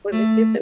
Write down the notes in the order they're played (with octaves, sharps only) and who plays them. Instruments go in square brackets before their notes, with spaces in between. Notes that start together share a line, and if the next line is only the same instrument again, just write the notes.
[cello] A3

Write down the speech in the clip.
por decirte,